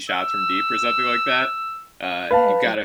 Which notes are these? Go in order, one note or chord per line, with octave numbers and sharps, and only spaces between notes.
E6
B4 F5 A5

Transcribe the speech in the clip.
shots from deep or something like that. Uh, yeah, you've got to